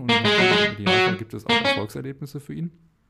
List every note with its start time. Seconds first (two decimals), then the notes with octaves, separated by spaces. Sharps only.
0.09 A#3
0.25 G#3
0.38 F#3
0.51 G#3
0.87 F#3
1.49 A#3
1.65 C#4